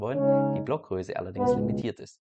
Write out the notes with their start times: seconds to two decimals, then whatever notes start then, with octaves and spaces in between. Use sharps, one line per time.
0.14 C#3 G#3 C#4 D#4 C#5
1.37 C#2 B2 G#3 B3 B4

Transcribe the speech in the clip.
wollen, die Blockgröße allerdings limitiert ist.